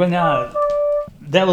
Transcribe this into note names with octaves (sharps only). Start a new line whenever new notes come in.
D5
D5